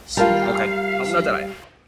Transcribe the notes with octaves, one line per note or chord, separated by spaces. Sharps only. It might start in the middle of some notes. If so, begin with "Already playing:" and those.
G3 F4 A#4 F5 A5